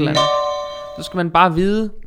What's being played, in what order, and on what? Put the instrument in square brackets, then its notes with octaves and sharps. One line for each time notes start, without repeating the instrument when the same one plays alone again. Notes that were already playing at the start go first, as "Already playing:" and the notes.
[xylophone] D5 D#5 F#5 C6 D6